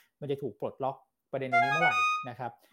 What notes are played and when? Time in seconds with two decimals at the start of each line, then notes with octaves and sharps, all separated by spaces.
1.53 F5
1.62 G#5
1.71 D#6
1.81 F#5
1.90 D#6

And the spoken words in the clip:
มันจะถูกปลดล็อกประเด็นตรงนี้เมื่อไหร่นะครับ